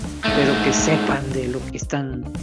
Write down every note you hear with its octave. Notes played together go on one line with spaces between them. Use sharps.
G#2 A3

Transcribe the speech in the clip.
pero que sepan de lo que están